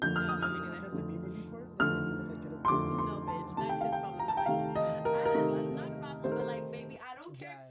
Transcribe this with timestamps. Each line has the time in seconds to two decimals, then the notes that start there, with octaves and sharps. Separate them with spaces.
0.02 F2 D3 F3 A3 G6
0.16 F6
0.29 D#6
0.42 F6
0.92 F2 D3 F3 A3
1.79 F2 D3 F3 A3 F6
2.65 C6
2.68 F2 D3 F3 A3 D6
2.99 C6
3.28 A5
3.57 C3 D#3 A3 A5
3.69 G5
3.81 F5
3.93 G5
4.19 A#5
4.28 A5
4.37 G5
4.46 C3 D#3 A3 F5
4.76 D#5
5.05 A#4
5.26 A#4
5.35 C3 D#3 A3
6.23 C3 D#3 A3 C5
6.32 A#4
6.40 C5